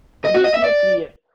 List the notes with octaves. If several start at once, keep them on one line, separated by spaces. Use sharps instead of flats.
D#5
F#4
D#5
E5
D5